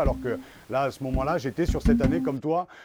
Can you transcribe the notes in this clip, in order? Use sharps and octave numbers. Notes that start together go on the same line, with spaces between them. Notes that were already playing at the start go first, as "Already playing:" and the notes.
C4
D4
C4
A#3
C4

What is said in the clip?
Alors que là, à ce moment-là, j'étais sur cette année comme toi